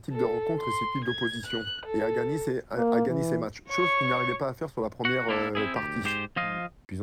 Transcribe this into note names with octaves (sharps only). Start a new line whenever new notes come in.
A4
C6
G#6
F#6
A4
A#3
E3
C#5 C#6
F#4 F#5
A#3 D4 E4 A4
C4 E4 G#4
D2 G4
G#2 G4 C5
F3 F4 D#5 F5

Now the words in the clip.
types de rencontres et ces types d'opposition et à gagner ces, à, gagner ces matchs. Chose qu'ils n'arrivaient pas à faire sur la première euh, partie. Mm ils